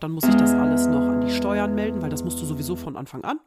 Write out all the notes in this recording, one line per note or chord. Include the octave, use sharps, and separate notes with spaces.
E2 G#3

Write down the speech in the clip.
Dann muss ich das alles noch an die Steuern melden, weil das musst du sowieso von Anfang an.